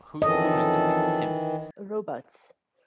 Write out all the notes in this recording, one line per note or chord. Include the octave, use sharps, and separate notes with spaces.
F2 D#3 E3 C#4 A4 D#5